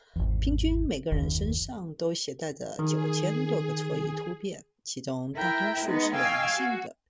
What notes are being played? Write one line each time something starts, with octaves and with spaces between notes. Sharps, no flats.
G#1 E2
F#1 D#2
D#3 G#4
E4 A#4 E5 G5
G#3 B3 D#4 D#5
D#5 F5 G5 G#5 C#6 E6
F#4